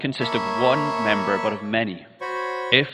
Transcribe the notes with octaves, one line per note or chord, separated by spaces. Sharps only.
A#3 C#5 E5 A5 B5 C#6
F#4 C5 C#5 B5 C#6